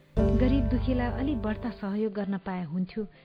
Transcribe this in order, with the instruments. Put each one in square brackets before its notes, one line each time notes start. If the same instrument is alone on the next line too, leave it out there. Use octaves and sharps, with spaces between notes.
[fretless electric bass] G1 C#2 [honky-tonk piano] G3 A3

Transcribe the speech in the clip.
गरिब दुखीलाई अलि बढ्ता सहयोग गर्न पाए हुन्थ्यो